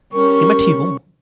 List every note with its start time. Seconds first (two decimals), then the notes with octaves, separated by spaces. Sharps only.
0.13 G3 C#4 A#4 C#6